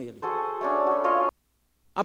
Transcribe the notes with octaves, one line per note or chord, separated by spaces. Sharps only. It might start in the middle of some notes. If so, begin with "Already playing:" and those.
F#4 G#4 A4 C5
A3 C#4 D4
F#4 B5
F4 C#5 D#5 F5